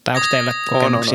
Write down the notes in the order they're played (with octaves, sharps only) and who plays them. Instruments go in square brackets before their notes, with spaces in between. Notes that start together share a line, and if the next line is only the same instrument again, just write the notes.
[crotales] D#6 G#6 A#6